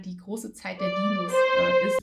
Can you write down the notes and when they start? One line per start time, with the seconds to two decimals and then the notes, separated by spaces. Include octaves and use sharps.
0.79 D5
1.30 C5